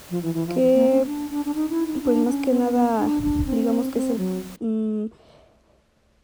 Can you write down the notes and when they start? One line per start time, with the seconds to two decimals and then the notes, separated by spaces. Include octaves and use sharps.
0.10 F3
0.22 E3
0.34 E3
0.47 F3
0.74 A#3
0.90 C#4
1.06 D4
1.30 D4
1.45 D4
1.55 D#4
1.70 E4
1.87 D#4
2.02 D4
2.27 C#4
2.50 C4
2.63 B3
2.75 B3
2.98 D4
3.22 D4
3.46 C4
3.94 C4
4.18 F#3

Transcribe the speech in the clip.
que pues más que nada digamos que es el mm,